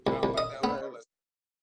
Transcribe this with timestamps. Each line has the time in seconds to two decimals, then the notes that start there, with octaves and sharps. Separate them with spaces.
0.07 C2
0.23 C2
0.38 D#5
0.64 B3